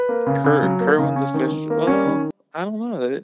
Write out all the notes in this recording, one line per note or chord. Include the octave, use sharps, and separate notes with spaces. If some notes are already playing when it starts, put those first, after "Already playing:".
Already playing: B4
A#3
C#3
C#3
F#3
A#3
C#3
C#4
D#3
D#3
A#3
C#4
D#3